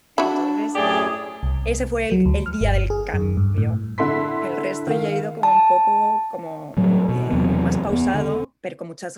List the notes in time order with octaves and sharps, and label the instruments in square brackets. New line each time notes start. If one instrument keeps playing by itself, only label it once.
[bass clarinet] D4 [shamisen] E4 F#4
[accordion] F#2 A2 G#4 [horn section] A3 G4 D5
[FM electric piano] C2
F#3
D2
F6
G1
G#4
F#2
G2
A2
[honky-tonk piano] D3 E4 A4 C6 B6
D#3 F5
[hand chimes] A5
[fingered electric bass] A2 F#3 G3 A3
B2
E2 C3 F#3 B3
E2 B3
D3